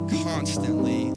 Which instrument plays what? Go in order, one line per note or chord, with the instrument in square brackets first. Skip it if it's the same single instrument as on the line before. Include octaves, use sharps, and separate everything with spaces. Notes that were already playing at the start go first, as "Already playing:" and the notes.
Already playing: [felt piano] G2 E3 G3
[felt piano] E3 [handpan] D#4
[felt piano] G2
G2
[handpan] D#4
[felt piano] G3 [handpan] C4